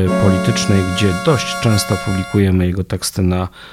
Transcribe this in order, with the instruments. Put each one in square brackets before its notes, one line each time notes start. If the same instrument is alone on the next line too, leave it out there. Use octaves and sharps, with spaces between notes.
[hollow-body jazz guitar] F#3 A3 C#4 [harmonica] C#5 F5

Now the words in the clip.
politycznej, gdzie dość często publikujemy jego teksty na